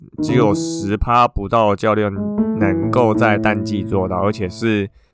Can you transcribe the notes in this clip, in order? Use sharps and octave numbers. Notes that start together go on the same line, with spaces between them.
D#3
C#3
D#3
E3
G#3
A3
E3
A2
A2